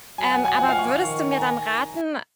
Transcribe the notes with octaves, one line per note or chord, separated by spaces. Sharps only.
F#3 G#5
F#5
G#5
F3 F#5
F5
C#6
C#6
D#3
G#5
A#5